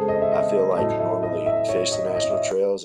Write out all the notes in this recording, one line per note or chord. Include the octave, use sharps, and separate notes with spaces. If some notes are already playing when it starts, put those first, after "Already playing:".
Already playing: C#3 G#3 G#4 A4 C5
D#5
E5
D#5
A2 F#3 A3 D#5
E5
D#5
E5
C#5
D#5
D#5
E5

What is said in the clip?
I feel like, normally fish the national trails.